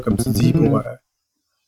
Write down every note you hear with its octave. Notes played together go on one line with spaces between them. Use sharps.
G2
A#2
C3
G2
E3
E3
C#3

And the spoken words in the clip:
comme tu dis, pour, mm-hmm. euh,